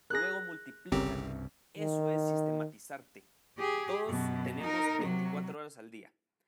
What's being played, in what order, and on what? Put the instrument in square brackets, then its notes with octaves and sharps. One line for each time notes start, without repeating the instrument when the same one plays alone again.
[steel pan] G#4 A#4 [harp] F#6 A#6
[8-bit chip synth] G1 C4 G4 [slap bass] C2 G2 [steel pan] C#3 C#4 A#4
[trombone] D#3
[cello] G4 G#4
F#2 B2
D#4 A#4
C3 F#3